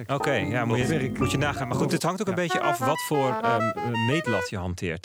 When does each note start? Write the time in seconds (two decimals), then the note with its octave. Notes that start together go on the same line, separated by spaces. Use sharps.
0.20 E4 A4 A#4 G5 A5 D#6
0.40 C#3 D4 C7
0.80 G#1 A2 B3 F#4 A#6 G7
1.19 A#1 F#2 F#3 D6 D7 E7
1.56 F5
1.72 C3 F3 F#3 G#3
2.50 F#4
2.62 F4
2.81 C4
2.95 B5
3.14 G#4
3.30 A3
3.42 A#3
3.59 E5
3.76 G#4
3.94 A#5
4.12 D#5
4.26 B4